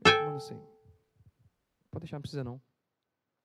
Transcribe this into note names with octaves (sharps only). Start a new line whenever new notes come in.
A4 G5 G#5